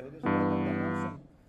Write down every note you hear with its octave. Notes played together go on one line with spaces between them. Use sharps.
G2 E3 B3